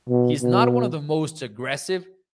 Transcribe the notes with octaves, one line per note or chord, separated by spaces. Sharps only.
B2
B2